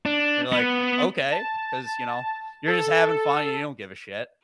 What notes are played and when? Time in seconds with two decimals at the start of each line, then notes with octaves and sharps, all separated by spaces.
0.06 D4
0.53 B3
1.32 A5
2.67 A4